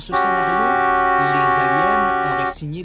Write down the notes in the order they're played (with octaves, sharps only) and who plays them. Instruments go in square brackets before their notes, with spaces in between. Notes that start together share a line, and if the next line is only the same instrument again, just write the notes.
[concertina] C#4 F#4 G4